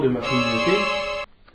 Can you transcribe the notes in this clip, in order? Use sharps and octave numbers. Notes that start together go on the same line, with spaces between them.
G#4 C#5 D5 C6 E6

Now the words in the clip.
de ma communauté